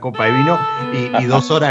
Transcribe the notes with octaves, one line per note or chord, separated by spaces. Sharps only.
A4
B3
C#5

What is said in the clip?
copa de vino, y, dos horas